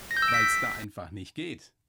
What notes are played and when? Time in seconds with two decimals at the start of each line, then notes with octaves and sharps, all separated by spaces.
0.11 A#6
0.17 G6
0.22 E6
0.28 D7
0.34 B6